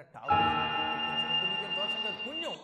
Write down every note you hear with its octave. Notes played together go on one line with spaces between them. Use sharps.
D#2 G#5 E6 F7